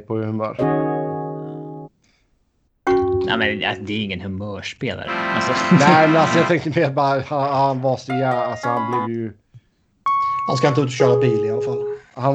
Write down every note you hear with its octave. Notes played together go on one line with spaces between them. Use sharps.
D#3 C#4 F#4 G#4 C#5 D#5
C#4 F#4 C#6
F3 G3 A3 C4 E4
F5
D#5
C#4
B5
B3
C#6
G#4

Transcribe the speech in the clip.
på humör. Nej, men det är ingen humörspelare. Alltså, Nej, men alltså jag tänkte mer bara han, han var så jävla, alltså han blev ju, Han ska inte ut och köra bil i alla fall. han